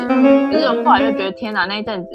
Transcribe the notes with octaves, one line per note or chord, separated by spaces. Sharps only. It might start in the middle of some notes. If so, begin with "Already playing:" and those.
C4
C#4
D#4
A#3
B3
C#4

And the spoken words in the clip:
嗯，可是后来就觉得，天哪，那一阵子。